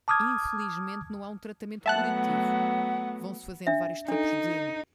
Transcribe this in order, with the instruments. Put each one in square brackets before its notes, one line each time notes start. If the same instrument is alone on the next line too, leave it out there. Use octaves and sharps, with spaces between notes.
[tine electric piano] A5 D6 D#6 F6 G#6
[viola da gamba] F#3 A3 B3 [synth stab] E5 A5 F#6 [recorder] F#5
[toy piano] D4 E5
[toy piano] D4 A4 [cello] D#4